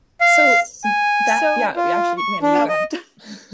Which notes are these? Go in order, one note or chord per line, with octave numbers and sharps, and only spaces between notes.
F5
G#5
F4
C#6
D4
D#5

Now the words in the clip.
so that, so, yeah, actually, Amanda, you oh, go ahead.